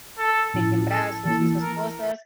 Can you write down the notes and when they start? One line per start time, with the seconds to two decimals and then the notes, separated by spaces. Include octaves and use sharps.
0.18 A4
0.54 A2 F3 C#4 E4
0.90 A4
1.25 E3 A#3 E4 A4
1.61 A#4